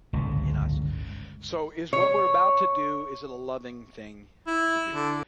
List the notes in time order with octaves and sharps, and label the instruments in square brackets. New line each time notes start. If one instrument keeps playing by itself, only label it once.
[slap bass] G1 C#2 A2
[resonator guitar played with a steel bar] C#5
[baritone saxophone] E4
D3